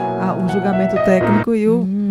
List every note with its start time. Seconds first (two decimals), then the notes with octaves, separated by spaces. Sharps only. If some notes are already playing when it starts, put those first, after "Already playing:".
Already playing: B2 F#3 A#3 E4 G#5
0.49 F#5
0.73 E5
0.96 D#5
1.21 A#2 A#3 D#4